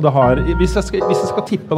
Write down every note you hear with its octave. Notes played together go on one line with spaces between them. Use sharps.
A#1 F#3 A#5 F6
F#4 G#4 B4 C5 D5 D#5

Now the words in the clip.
det har Hvis jeg skal, hvis jeg skal tippe,